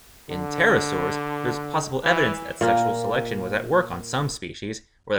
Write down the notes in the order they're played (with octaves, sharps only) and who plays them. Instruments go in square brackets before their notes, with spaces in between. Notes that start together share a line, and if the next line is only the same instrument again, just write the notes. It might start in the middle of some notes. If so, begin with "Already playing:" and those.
[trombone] D3
E3
[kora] A#2 A#3